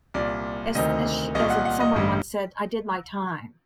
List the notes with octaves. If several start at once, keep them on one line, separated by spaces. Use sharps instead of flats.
C2 A#2 D5
D2 C3 D#3 D#5
C2 A#2 D#5
F#5
F#5
D#5
A1 G2 D3